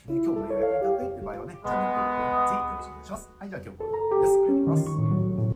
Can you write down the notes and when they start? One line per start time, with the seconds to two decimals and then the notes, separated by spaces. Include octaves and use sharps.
0.09 E4
0.36 A4
0.50 C#5
0.63 F5
0.81 G4
1.65 G#3 B3
3.80 A4
3.93 A#5
4.11 G4
4.49 C#4
4.67 D#3
4.87 C#6
4.98 A2
5.11 F#3
5.38 A2